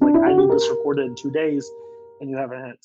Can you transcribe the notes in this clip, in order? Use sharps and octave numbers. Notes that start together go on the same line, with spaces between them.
D4
E4
F#4
G4
A#4